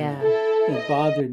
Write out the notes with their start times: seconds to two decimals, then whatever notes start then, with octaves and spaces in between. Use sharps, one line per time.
0.19 E4 A4
0.74 D#5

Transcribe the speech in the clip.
know. it bothered